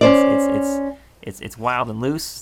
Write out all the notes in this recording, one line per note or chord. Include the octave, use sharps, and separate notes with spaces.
C#4 C5 D5